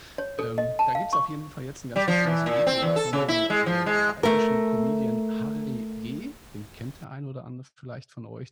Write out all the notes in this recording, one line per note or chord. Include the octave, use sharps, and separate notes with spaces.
C#5
A4
D#5
A5
F5
C#6
G3
F3
E3
A#2
C4
E2
A4
C#3
E4
G#3
F3
G#3
A3 A#4